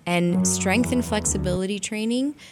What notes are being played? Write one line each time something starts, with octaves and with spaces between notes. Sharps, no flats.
F#2 F#3
E2 E3
D2 D3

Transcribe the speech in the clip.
And strength and flexibility training